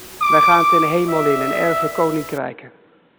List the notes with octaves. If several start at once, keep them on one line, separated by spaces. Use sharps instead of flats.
D6
E5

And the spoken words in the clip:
Wij gaan ten hemel in en erven koninkrijken.